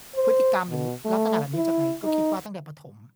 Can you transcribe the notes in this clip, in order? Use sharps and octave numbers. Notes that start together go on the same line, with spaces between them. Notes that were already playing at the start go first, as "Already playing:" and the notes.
C5
B2
A3
E4
D#4